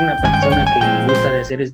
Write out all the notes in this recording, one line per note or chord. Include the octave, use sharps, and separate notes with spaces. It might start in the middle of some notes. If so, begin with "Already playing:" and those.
Already playing: G5
G2 D#3 G#3 C#4 G#5
G5
C#5
G5
G#5
A#2 F3 G#3 C4 G5
C5